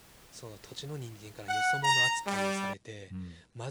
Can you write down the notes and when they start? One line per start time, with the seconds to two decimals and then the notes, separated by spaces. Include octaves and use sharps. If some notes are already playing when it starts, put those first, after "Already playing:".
1.48 F#5
1.83 A#5
2.26 G3